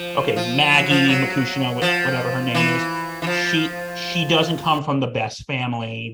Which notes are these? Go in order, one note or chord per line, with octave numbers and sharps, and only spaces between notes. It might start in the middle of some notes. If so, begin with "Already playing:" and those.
Already playing: F3
F3
F#3
F3
F#3
F3
E3
E3
F3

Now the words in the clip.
okay, Maggie Makushina, whatever her name is, she she doesn't come from the best family.